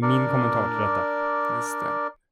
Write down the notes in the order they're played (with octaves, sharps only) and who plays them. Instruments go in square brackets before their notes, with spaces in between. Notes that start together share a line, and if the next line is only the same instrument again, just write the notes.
[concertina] D4 A#4 D5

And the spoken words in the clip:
min kommentar till Mm. detta. just det.